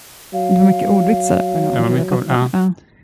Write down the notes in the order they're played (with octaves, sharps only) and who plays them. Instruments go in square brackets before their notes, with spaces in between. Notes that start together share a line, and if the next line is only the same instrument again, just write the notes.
[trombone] F#3 [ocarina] F5